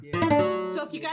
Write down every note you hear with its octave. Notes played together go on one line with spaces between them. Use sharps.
F3
E4
D4
F#3